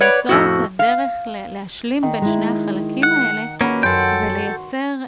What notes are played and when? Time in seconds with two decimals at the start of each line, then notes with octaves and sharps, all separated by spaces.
0.01 B4 C#5 D5 F#5
0.29 F2 A2 F#4
0.79 F5
2.03 D#3
2.22 G#3 E4
3.03 F#5
3.61 A#3 C#4 F#4 B4
3.83 F#2 A4 F#5 G5 C6